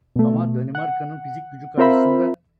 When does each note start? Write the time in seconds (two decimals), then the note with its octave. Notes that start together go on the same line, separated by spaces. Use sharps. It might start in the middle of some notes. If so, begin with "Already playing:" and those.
0.16 B2 A3
0.75 F#5
1.78 C4 F4 A#4 C5 E5 B5